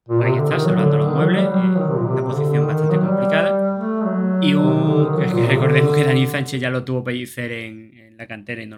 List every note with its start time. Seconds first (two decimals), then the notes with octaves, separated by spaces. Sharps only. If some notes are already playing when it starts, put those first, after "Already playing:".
0.08 A#2
0.22 C3
0.36 D3
0.50 D#3
0.65 F#3
0.78 D3
0.93 D3
1.07 D#3
1.21 F#3
1.35 G3
1.49 F#3
1.77 D#3
1.87 C3
1.96 A#2
2.06 C3
2.19 C3
2.34 D3
2.49 D3
2.62 D#3
2.90 F#3
3.05 G3
3.75 A3
4.04 F#3
4.59 C3
4.74 C3
4.83 D#3
4.88 D3
5.03 D#3
5.16 F#3
5.31 A#2
5.45 C3
5.59 D3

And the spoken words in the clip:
Ahí está, salvando los muebles, en una posición bastante complicada. Y un. que recordemos que Dani Sánchez ya lo tuvo Pellicer en, en la cantera y no